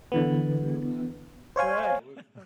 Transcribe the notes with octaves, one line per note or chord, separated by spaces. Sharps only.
D3 E3 B3
C5 C#5 F5 G#5